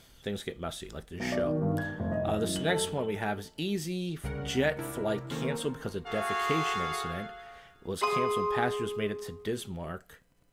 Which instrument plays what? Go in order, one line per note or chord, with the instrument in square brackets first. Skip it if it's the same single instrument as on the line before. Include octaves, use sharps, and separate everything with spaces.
[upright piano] B1
D5
D#3
G2
G#6
F1
D#5
E3
F#2
F#7
A4
[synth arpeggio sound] C#2 C#3 G3 A#4 F#5
C3 D4 E4 A#4
D#3 A#3 C#4 A4 A#4 C5
[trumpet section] F#4 G#4 A4 F5
[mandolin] G#4 C6 D#6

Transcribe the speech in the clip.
things get messy, like this show. Uh, this next one we have is Easy Jet flight canceled because of defecation incident. It was canceled. Passengers made it to Bismarck